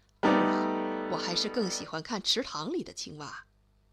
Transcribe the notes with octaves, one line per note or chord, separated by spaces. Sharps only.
G3 A3 B3 D#4 A4 D5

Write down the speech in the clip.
：“不了，我还是更喜欢看池塘里的青蛙。”